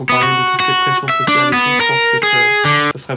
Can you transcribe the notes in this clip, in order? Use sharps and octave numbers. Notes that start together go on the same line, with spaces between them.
B3
F#4
F#4
E5
D4
B3
A#4
G#4
D3